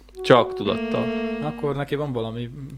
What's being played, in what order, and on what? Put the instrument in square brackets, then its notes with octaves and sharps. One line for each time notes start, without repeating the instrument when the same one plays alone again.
[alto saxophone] F#4
[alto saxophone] A3 [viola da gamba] A#3